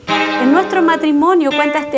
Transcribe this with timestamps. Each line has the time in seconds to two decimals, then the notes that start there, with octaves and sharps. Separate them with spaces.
0.07 G#2 G3 D#4
1.51 D4